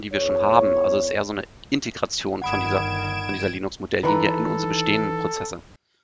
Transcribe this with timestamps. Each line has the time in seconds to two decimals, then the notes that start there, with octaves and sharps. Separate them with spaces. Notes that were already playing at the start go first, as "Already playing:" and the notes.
0.14 E2 C#5
2.42 G1 D#3 F#5 B5 D#6 G#6 D7 E7
4.03 D#3 E3 A4 B4 A#5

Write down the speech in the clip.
die wir schon haben, also es ist eher so eine Integration von dieser, von dieser Linux-Modelllinie in unsere bestehenden Prozesse.